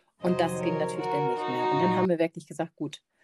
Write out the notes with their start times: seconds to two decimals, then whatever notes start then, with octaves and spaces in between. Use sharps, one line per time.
0.21 F2 C3 D#3 F#3 C5 D#5
0.59 A#4 C#5
0.97 F#4 A#4
1.36 D#4 F#4
1.74 A#2 F3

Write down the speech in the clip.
Und das ging natürlich dann nicht mehr. Und dann haben wir wirklich gesagt, gut,